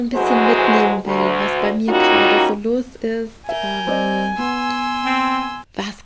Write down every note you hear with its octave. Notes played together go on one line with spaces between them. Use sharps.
D2 E3 F#3 G#3 F#4 C5
D2
G3 A#3 C#4 D#4 F4 F#4
A#4 E5 G#5 G6
C4 D5 D#5
B3 C6 E6
C4